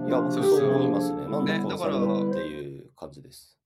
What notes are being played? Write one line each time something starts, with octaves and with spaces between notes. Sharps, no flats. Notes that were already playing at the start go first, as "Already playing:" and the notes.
Already playing: C3 F3 A#3 D4
F4
F#4
G4
C3 F3 A#3 D4 G#4
G#4
A4
D3 G3 B3 E4
D3 G3 B3 E4
B4
B4
C5